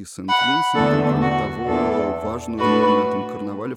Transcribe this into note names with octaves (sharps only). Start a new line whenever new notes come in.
F#5 B5
E2 D3 A3 D4 A4
F#4
E2 E3 D4 A4
A2 A3 D4 F#4 B4